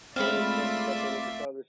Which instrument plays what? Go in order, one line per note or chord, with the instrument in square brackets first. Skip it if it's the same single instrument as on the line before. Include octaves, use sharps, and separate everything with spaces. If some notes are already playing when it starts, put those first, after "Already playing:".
[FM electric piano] G#3 C4 [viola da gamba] A3 F4 D5 [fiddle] E5 [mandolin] F5 B5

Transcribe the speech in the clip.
poner en práctica todo lo que sabes